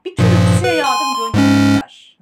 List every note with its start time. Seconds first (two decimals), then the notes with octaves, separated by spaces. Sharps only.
0.19 G2 A#2 F3
0.64 B4
0.84 G#5 C6
1.15 C6
1.34 G#2 G#3 C#4